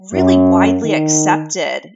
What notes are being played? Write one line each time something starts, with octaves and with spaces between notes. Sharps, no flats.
F#2
D#3